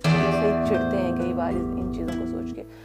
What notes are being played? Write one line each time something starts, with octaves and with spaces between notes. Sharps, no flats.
E2 D5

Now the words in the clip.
صحیح چڑھتے ہیں کئی بار ان چیزوں کو سوچ کے۔